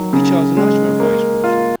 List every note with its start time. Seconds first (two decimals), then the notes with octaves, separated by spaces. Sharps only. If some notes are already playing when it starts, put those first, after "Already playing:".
Already playing: D#3 F#3
0.13 C#3
0.57 G#3
1.00 A#3
1.44 F4